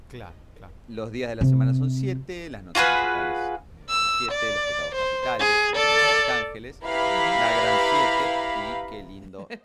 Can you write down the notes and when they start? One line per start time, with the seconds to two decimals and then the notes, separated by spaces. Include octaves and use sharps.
1.41 C3
2.75 F4 F#4 G#4 B4
3.90 E6
4.31 D5
4.95 C5
5.39 G#4
5.76 A4 D5
6.84 E4 G4 B4 F5 A#5 B5